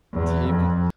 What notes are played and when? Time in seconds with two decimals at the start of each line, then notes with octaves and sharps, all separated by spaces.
0.13 E2
0.45 F2